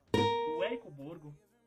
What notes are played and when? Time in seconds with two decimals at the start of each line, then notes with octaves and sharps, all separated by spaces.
0.14 A#4